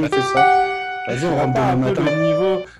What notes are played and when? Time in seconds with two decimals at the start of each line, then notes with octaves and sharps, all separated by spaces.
0.12 G4
0.37 F#5
2.07 D5